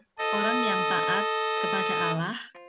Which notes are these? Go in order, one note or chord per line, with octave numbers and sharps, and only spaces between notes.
A4 D#5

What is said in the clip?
orang yang taat kepada Allah